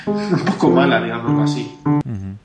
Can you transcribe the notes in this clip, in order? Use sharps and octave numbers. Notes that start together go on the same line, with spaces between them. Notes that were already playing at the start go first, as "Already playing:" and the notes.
G#3
F3
D3
D3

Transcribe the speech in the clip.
un poco mala, digámoslo así.